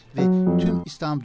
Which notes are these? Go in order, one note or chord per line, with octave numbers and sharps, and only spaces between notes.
F#3
F2